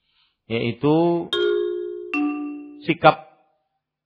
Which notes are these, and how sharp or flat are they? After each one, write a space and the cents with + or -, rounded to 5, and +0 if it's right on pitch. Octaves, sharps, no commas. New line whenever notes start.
F4 +30 G#4 +0 C#6 -40
D4 +0 F#5 -15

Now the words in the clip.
yaitu sikap